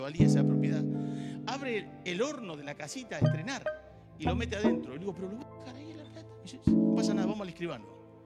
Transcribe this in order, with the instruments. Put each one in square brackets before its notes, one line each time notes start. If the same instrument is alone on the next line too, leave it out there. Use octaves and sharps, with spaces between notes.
[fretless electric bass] D3 G#3 B3
[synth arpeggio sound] B2 D#3 D#5 G6
D#5 G6
E2 B2 B3
A#3 D#4 E4 F#4 B4
[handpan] F3 A3 C#4 D#4 E4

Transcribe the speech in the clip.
valía esa propiedad. Abre el horno de la casita a estrenar y lo mete adentro. Y le digo, pero lo voy a dejar ahí la plata. dice, no pasa nada, vamos al escribano.